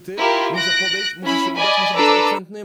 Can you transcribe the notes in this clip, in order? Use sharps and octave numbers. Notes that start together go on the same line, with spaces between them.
E4 F4 G4 A#4
F#6 A#6 D7
C#4 E4 B5
D5 D#5 G#5 B5
D4 A4 B4 A#5 D6 E6